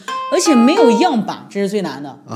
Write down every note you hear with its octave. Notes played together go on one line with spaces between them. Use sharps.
C5
G#4
A#4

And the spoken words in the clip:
而且没有样板，这是最难的。